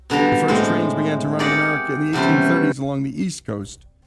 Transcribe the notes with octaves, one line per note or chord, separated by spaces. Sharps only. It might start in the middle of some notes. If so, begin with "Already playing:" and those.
B2 D3 G3 A#5
A2 G#3 C4
G4 G#4 A#4 D5 F5 F#5
E2 C3 G3 C#4 C6
B4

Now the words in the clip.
The first trains began to run in America in the 1830s along the East Coast.